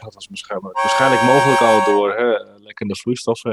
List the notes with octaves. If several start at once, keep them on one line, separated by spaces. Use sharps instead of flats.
C#5 G5 A#5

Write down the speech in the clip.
Dat was waarschijnlijk, waarschijnlijk mogelijk al door hè, lekkende vloeistoffen.